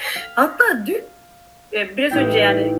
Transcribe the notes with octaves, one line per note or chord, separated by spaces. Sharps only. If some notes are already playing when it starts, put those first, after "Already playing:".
F5 B6
A1 D#4 E4 G5